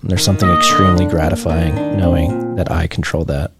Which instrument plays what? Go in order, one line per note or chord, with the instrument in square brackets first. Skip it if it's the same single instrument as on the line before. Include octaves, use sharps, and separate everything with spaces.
[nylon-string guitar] D#3
[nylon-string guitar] A#3 [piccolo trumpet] D#5
[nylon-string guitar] D3
D4
A#3
D#3
D4
C4
A#2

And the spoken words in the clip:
And there's something extremely gratifying knowing that I control that.